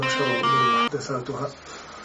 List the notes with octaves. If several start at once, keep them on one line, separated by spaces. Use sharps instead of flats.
C4
A#3